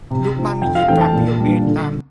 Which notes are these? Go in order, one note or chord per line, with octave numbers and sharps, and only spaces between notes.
C3
F3 C4
F2 G5
F5
E3 A3 C4 G5
A5
A#2
G3 A#3 D4
D3